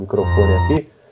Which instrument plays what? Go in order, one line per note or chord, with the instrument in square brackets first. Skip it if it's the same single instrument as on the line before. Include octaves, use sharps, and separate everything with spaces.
[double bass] F2 [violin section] A#5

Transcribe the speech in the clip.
microfone aqui.